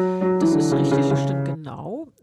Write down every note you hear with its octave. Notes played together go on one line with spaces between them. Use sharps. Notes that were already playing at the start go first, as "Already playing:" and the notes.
Already playing: F#3
F#3
E3
D3
C#3
C#3
C#3